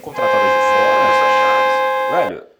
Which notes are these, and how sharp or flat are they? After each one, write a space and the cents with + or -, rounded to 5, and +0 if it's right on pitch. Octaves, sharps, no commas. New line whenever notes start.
C5 +0 G#5 +0